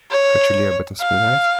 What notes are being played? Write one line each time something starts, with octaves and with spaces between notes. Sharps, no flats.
C#5
F5